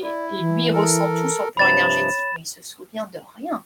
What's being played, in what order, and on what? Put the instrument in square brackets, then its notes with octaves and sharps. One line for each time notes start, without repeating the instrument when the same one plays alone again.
[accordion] E4 [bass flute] D5
[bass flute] E3
[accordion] A4 A#4
[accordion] G2 C3 F3 [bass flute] C#5 [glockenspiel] B5 A6 E7